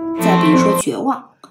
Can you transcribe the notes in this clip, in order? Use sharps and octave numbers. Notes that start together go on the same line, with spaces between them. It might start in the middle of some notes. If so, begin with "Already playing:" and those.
Already playing: E4
F3 A3 C4
C4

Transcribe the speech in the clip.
再比如说绝望，